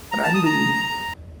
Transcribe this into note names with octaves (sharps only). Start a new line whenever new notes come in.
A#5
A5
D#6
A#5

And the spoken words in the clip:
randu,